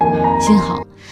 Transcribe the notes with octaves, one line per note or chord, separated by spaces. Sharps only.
F2 D#3 A#3 D#4 G#5
A#5
C6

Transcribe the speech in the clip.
幸好，